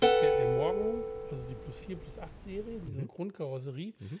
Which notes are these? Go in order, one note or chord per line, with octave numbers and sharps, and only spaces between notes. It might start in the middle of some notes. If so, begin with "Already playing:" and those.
A4 B4 F#5 G5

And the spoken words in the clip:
der, der Morgen, also die Plus 4, Plus 8 Serie, diese Grundkarosserie,